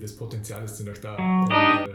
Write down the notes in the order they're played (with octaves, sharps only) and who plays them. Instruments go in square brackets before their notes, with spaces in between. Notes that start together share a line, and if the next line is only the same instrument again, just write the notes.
[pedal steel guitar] F#3
[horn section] D4 D#4 [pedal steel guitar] G4 D#5